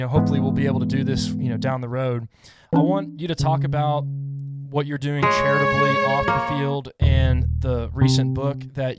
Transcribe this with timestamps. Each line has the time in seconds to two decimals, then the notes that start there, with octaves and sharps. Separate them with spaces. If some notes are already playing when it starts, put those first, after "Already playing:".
0.16 G#2 E3 G#3 B3
2.73 E3 C#4 D4
3.39 C#3
5.22 G#3 C#5
6.28 A#3
7.02 D#1
8.01 C3